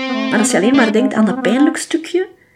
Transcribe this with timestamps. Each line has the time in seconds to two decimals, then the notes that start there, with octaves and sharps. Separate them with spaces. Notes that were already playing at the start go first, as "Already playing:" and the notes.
Already playing: C4
0.09 B3
0.13 A3
0.35 B3
0.48 B3
0.61 C4
0.74 A3 D4
0.95 G#3
1.15 A3
1.28 B3
1.36 C4
1.41 B3
1.55 C4